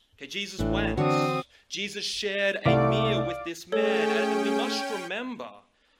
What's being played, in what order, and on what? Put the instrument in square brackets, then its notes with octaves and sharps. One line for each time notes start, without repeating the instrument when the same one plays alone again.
[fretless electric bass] A1 [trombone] A2 [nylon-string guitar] E3 D4
[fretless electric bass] D3 E3 [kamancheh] C4 D#6 [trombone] D4 [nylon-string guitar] F#4 C#5
[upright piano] C2 [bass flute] A3 [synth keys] D5 F5 D6
[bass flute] A3 [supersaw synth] C#4 G5 [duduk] G#4 [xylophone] A4 C#5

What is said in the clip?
Okay, Jesus went. Jesus shared a meal with this man. And, and we must remember